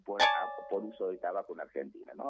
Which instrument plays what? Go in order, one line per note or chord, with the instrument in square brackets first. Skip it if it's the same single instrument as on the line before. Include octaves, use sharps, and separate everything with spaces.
[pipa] C#5 D5 G#5 A5